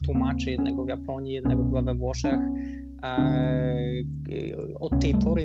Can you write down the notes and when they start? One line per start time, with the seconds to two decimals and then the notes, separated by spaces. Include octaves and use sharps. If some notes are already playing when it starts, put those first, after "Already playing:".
Already playing: D#2 C#3
0.15 A#3 C4
0.58 B3 C#4
1.45 C2 B2 B3 C#4
2.24 D4
2.31 B3 C#4
3.18 D2 D3 C4 D4
4.91 C#2 C3 B3 C#4
5.13 G3 A3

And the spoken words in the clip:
tłumaczy, jednego w Japonii, jednego chyba we Włoszech. E, od tej pory,